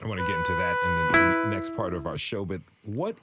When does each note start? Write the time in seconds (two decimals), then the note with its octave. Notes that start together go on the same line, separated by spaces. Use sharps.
0.19 B4
1.14 E4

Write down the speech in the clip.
I want to get into that in the next part of our show, but what